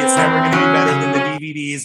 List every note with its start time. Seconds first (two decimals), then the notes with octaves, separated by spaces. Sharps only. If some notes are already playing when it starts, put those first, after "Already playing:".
Already playing: B3 C4
0.17 E2
0.52 F#3 C#4
0.88 C#3
1.15 C#4